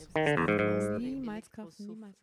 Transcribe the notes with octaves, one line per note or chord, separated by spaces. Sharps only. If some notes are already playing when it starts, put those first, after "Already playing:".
D#3
D3
E2
G#2
G#2